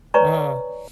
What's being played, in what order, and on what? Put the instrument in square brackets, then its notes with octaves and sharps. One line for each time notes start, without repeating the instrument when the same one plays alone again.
[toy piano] B4 C#5 D5 G#5 A#5 C#6